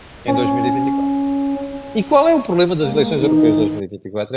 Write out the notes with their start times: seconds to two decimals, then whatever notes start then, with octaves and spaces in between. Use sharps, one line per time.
0.28 C#4
2.80 G#3 A#3
3.18 D#3 E3 D#4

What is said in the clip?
em 2024. E qual é o problema das eleições europeias de 2024?